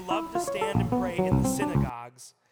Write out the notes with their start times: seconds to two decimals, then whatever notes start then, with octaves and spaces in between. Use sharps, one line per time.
0.11 E4
0.35 F4
0.48 C#5
0.61 A4
0.75 A#1
0.92 B3
1.18 F#3
1.32 C2
1.44 C4
1.62 D4
1.75 C#2